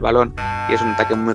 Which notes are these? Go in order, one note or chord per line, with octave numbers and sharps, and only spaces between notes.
E1
G2 B2 A5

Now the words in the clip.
balón y es un ataque muy